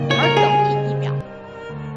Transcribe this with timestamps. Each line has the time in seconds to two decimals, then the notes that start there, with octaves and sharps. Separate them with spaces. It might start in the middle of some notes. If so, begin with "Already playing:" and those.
Already playing: C#3 A#3
0.11 C#5
0.23 A#4
0.37 G#4